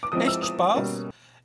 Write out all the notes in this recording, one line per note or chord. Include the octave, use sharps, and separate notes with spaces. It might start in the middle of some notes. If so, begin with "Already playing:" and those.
D6
F3 G#3 C4 E4 D#6
E6
D#6
B2 G3 A#3 C#4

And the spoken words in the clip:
echt Spaß.